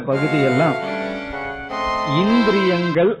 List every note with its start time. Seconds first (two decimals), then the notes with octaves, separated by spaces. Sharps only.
0.12 F3 G#3 F#4 F5
0.49 A3 B4
0.81 G3 C#4 D4
1.32 C#3 F#5
1.70 A3 C4 D#5 C6
2.26 E4 C5 E5